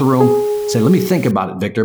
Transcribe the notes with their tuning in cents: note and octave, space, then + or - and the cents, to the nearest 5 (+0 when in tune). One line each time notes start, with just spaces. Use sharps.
G#4 +5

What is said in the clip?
the room, say, let me think about it, Victor.